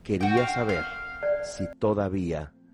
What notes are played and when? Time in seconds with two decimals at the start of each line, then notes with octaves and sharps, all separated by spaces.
0.21 F#4 G5
0.37 F5
0.69 F5
1.23 D5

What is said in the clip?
quería saber si todavía